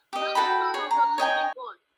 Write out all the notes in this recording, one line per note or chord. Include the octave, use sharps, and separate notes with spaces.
G4 D#5
F#4 A4 G5 B5
G#4 C#5
A#5
C#5 D#5 G5 G#5